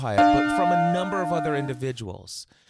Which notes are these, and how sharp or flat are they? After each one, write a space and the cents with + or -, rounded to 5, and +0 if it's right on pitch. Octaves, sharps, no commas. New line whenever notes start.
D4 +30 F5 +0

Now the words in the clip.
Hyatt, but from a number of other individuals,